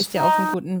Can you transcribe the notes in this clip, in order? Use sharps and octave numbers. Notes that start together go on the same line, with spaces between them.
D#4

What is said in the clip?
Ist ja auf einem guten